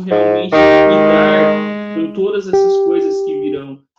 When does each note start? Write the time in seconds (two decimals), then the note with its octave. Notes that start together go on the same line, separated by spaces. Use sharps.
0.11 G#2
0.53 D#3 D#4 G4
0.87 G#3
2.53 G4